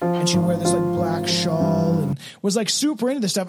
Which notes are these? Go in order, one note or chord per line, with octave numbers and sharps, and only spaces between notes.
F3 F4
G#1
F3 F4
G#1
F3
G2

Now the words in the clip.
and she'd wear this like black shawl and was like super into this stuff.